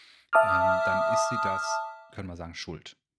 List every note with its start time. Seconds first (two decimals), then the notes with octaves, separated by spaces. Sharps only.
0.33 E5 A5 D6 D#6 F6